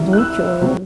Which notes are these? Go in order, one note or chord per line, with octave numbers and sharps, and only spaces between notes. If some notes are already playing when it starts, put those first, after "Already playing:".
Already playing: C2 C3 E3
F#6
E6
C3 F#3 C4